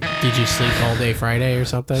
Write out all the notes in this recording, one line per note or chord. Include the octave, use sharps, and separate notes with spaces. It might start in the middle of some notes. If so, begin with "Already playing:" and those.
E3 D#5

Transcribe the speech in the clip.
Did you sleep all day Friday or something?